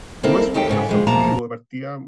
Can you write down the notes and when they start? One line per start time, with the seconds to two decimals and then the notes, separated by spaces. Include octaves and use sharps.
0.23 G3 A#3 C4 D#4 E4 A4
0.54 D#2 D#4 G4 A4 G5
0.69 G#2 C#3 B3
0.89 F3 G#3
1.07 E2 B2 F3 A#3 A5 A#5